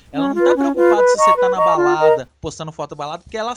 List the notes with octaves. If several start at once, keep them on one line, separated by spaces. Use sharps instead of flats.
C#4
F4 B4
C#4
F4 B4
B4
D#5 A#5 C#6
B4
D#5 A#5 C#6
F4
A#4 D#5 A#5